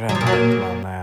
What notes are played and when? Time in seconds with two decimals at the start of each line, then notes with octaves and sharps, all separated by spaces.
0.09 F#3
0.15 F3
0.21 A#2
0.27 F#3
0.32 A#3